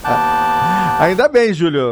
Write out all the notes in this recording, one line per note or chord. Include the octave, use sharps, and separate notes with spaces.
D#2 B3 A5 D6 F#6 G6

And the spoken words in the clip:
Ainda bem, Júlio.